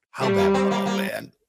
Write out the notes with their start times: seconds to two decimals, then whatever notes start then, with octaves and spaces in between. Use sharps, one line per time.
0.21 G3 A3
0.38 A#3
0.54 C4
0.71 A#3
0.86 A#3